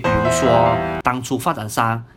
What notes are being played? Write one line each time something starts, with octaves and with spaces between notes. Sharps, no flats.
E2 C5
E5
E3 G3 E5
G5
F5